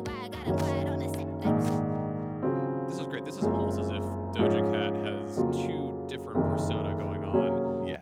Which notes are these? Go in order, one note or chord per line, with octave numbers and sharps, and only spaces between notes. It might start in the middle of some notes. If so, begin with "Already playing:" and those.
Already playing: G#2 F#3 A#3
F#1 F#2 D#3 F#3 C#4
A#1 G#2 D#3
C#3 F#3 C4 F4
F#1 F#2 F3 G#3 C4
G#2 F3 G#3 C#4
F2 C#3 F#3 A#3 F4
F#1 F2 C3 D#3
C3 F#3 A#3 C#4 G#4